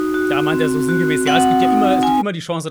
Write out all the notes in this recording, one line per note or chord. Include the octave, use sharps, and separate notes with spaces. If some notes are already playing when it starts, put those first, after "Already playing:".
Already playing: D#4 F#4
F#4
C4
F#4
C4 F#5
D#4
C4 G#5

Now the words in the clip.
da meint er so sinngemäß, ja, es gibt ja immer, es gibt immer die Chance,